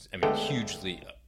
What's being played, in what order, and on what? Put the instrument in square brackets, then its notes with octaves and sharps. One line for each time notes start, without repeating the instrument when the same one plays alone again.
[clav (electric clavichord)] D3 G#3 A3 B3 A4 G5